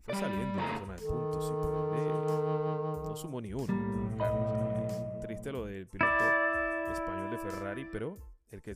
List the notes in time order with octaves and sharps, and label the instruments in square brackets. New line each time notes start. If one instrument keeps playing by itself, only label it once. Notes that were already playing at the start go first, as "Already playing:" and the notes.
[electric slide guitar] G3 D5
A2 C#3 A3 A#3 G#4 A#5
[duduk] D#3 [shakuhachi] A4
[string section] B1 A2 [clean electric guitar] G3 A#3
[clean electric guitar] D#5 B5
[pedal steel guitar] E4 D5